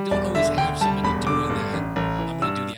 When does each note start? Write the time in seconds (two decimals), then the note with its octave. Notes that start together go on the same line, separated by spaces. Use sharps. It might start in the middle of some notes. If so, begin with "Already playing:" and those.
Already playing: G3
0.11 E1 D5
0.35 D3 E5
0.57 D2 G5
0.81 G3 A5
1.04 E1 B5
1.27 D3 D6
1.50 G2
1.73 A1
1.96 A1
2.19 E3
2.42 G2 E6